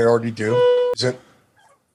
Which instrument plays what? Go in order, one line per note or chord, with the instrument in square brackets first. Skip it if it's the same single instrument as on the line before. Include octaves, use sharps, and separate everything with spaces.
[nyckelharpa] B4